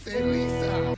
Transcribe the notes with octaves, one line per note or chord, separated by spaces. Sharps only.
E2 B2 B3 B4